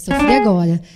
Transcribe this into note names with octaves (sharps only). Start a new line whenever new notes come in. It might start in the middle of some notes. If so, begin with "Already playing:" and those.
C#4
D4
G#4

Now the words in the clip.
sofrer agora,